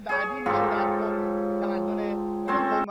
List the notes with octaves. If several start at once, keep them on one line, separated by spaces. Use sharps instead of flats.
G#4 C#5
G#2 F4 G4 A4
C4 C#4 A4 C5